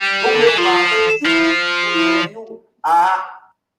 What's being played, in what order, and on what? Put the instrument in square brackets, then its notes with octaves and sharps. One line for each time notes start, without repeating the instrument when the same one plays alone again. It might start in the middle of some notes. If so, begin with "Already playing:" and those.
Already playing: [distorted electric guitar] G3
[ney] A4
[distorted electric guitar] D3
E3
[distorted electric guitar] F3 [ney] F4
[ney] A4
D4
[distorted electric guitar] F3 [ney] E4
[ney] E4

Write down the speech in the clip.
Do meu lado aqui, eu tenho a